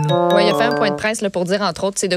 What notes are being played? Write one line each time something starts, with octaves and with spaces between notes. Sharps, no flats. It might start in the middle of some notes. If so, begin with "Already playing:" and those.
Already playing: A5
F3 C#5
C#5
D3 C#6
G6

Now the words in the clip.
Là. Ouais, il a fait un point de presse là, pour dire entre autres, c'est de